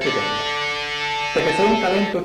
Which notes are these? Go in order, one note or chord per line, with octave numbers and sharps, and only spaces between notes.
A4 D5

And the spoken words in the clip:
che venga. Perché se un talento